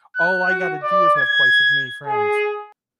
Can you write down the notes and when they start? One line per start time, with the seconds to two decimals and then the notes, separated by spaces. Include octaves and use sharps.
0.15 F#6
0.48 F#4
0.82 D5
1.17 G#6
2.07 G#4